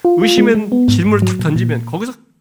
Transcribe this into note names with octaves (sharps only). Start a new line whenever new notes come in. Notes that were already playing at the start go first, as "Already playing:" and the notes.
F4
F4
G#3
G#3
B3
G#2
G#2
F#3
A#2
A#2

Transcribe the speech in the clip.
의심의 질문을 탁 던지면 거기서